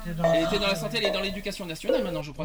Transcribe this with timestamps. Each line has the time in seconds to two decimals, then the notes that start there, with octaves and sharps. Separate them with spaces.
0.24 E5
1.05 D#5
1.89 C5